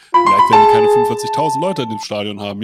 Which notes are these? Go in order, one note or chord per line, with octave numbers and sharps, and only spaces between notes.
F4 B5
C6
B5
G#4 A5